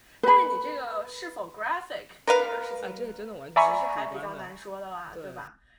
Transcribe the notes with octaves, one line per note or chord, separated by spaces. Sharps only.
B4 B5
A#4 B4 F5
D5 E5 G#5 A#5 B5 C#6